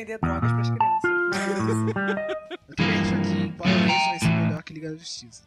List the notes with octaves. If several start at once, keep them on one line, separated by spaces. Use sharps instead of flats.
E2
A#2
A5
F4
G3
A2
G3
D#5
G2 E3 F3 A#3
F#2 A2 F3 F#3 A3 F4
G5 A#5
A2 E3